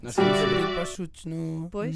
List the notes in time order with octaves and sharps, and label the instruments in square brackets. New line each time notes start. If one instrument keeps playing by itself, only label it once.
[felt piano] G3 [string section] F#4 D5 E5